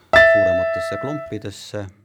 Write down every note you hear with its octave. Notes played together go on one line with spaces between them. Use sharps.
E5 A6